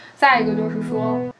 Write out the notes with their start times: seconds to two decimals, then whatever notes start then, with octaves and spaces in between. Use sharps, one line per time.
0.31 E3 G#3 B3
0.90 B2 B3